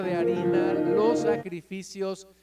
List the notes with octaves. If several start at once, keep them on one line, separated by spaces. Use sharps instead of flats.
F3
A#3
F3
D#4
D#4
A#3
D#4
A#3